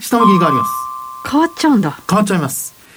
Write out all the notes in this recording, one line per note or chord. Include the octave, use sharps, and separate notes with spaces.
C6 D6